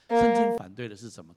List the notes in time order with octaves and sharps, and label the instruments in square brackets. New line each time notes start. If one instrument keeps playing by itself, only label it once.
[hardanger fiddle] A#3